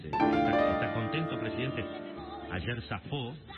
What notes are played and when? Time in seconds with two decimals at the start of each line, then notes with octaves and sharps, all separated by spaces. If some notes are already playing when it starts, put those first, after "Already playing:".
0.13 A5
0.19 A2 A3 D4 F4 G5
0.33 F5
0.45 F5
0.53 D5
0.58 D#5
0.71 D5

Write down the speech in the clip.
¿Está, ¿Está contento, presidente? Ayer zafó,